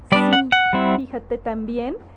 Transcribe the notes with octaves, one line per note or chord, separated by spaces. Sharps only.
G3 B3 D4 D5
F#5
F#5
G3 C4 E4